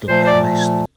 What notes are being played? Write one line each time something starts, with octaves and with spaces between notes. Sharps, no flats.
A#2 F3 A3 C5
C5
D5